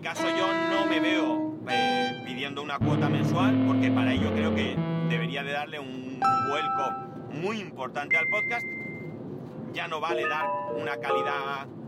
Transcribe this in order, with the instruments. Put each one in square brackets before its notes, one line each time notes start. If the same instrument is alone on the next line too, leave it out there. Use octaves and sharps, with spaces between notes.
[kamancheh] E4
[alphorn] D#4
[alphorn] B3 [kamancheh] G5
[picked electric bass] A2 D3 D#3
A2 C4
F#2 A3
E3
[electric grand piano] G5 E6
[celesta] C7
F4 A#4 D#5 E5
D#6 A6 E7 F7
D5 G#5 B5
A#4 D5
F#4 A4 C5 G#5 C#6 D#6